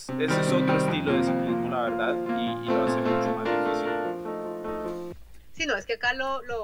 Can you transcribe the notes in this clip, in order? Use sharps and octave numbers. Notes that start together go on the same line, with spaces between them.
C3
D#3 G3 C4
C3
D#3 G3 C4
F2
C3 F3 A#3 F4
F2
C3 F3 A#3 F4
F3
A#3 F4
F3
A#3 F4
A#2
A3 C4 F4
A#2
A3 C4 F4
A3
D4 F4 A#4
A3
D4 F4 A#4
F3
A3 D#4
F3
A3 D#4
F3